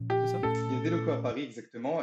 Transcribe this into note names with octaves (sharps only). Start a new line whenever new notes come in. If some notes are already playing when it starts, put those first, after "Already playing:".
Already playing: A#2 F3 C#4
G4
A#2 A3 C#4 A4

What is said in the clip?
c'est ça? Il y a des locaux à Paris exactement.